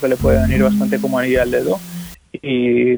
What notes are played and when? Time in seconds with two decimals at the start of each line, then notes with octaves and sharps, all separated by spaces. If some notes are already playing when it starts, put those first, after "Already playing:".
0.19 F1 D2
0.54 G#3 C4
1.36 F3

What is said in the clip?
que le puede venir bastante como anillo al dedo. Y